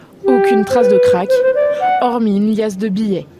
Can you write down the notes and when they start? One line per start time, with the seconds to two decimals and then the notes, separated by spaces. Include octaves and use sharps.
0.24 G4
0.70 C5
0.75 B4
1.29 C5
1.36 B4
1.43 C5
1.55 D5
1.80 F#5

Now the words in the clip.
aucune trace de crack, hormis une liasse de billets.